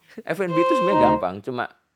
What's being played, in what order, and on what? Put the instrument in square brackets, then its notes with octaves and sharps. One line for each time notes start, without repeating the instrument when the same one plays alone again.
[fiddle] C5
[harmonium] D2 D#4